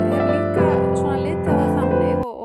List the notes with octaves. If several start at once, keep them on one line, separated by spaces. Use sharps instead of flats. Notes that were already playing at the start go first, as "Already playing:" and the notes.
Already playing: G2 F3 A3 E5
D5
E5
D5
F2 C3 G3 B4
F2 D3 A3 B4
C5
B4